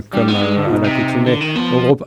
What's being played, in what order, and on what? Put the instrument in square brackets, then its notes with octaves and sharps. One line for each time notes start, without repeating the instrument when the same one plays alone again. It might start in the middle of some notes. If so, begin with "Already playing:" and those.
[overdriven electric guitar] G3 [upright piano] D4
[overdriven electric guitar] B3 [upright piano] D#4
[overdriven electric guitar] G#3
D3
[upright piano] F4
[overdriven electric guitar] B2 [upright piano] D#4
[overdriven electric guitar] C3
D3
D#3
[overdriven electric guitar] F3 [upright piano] B3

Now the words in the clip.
comme à l'accoutumée, au groupe